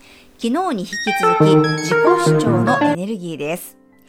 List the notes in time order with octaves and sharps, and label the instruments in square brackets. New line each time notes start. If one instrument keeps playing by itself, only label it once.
[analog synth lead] A#6
G5
A4
D#3
G#6
C#7
A#4
F4
D#3
A#2
C#5
D4